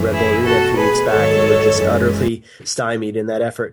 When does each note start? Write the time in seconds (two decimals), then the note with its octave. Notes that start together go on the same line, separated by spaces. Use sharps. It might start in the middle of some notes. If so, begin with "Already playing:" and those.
Already playing: F#2 E3 A3
0.11 E4 G#4
0.43 B2 A3 F#4 A4
0.75 G#4 B4
1.08 G#2 D#3 F#3 A4 C#5
1.73 F#2 E3 G#3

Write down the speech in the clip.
Red Bull Arena a few weeks back, and were just utterly stymied in that effort